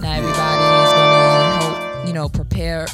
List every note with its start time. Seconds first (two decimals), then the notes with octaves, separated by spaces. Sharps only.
0.19 A3 D#4 F4 C5 D5